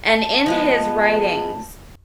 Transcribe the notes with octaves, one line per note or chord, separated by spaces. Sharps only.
A5
F3 G#3 B3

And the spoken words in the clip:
And in his writings,